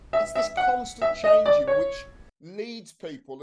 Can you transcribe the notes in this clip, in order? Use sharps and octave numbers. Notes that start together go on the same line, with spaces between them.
E5
E5
F#5
E5
D#5
D5
C#5